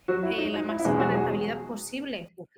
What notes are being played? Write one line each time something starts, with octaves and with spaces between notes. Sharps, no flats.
F#3 F#4
E4
D#4
D#4
E4
E4
E2 B2 G#3 B3 D#4
F#3 F#4
G#3 G#4